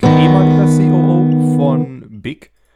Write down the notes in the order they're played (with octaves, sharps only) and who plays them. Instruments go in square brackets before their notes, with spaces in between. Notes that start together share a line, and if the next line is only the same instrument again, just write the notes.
[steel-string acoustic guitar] D#3 B3